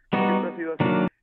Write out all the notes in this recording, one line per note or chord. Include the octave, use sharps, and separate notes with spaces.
G3 B3 D#4 F#4
D#3 F#3 A#3 D4